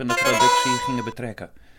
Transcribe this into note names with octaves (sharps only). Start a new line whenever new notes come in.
F4
C5
C#4
E4
B4